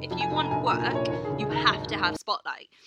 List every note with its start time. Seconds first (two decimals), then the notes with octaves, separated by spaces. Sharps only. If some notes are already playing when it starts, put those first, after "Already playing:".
Already playing: F1
0.11 F2
0.21 G#5
0.31 F1 A#5
0.51 A#1 G#5
0.66 A#5
0.71 A#2
0.80 G#5
0.91 A#1 C#5
1.10 D#2 C#5
1.25 G#4
1.30 C#3
1.41 G#4
1.50 D#2
1.56 A#5
1.69 G#1
1.90 G#2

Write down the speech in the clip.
If you want work, you have to have Spotlight,